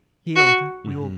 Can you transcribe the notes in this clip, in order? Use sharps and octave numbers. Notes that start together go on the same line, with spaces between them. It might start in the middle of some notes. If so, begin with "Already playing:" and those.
F#4